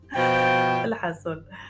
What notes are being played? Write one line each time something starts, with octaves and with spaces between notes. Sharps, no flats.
B2 F3 G5